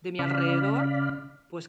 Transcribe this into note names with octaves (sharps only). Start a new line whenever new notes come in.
C#3 D5 F5 B5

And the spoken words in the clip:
de mi alrededor, pues